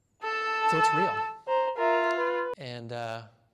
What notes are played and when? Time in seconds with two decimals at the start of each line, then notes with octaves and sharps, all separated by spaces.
0.23 A4 A5 E6
1.48 C5 A#5
1.78 F4 A#4 E5
2.16 B4